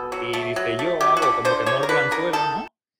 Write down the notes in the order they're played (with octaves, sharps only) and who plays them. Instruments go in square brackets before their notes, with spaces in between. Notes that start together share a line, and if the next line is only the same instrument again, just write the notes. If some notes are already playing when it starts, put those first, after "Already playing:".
Already playing: [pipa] B2 A4
F#3
A3
F#3
A3
F#3 G4
F#4
D3 G4
D3 C5
D3 C#5
A#4
D3 B4
D3 A#4
D#3 A4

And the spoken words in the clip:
y dice, yo hago como que muerdo el anzuelo, ¿no?